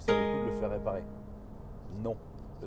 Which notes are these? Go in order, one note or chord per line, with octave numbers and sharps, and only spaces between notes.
G#3 A#4 D#5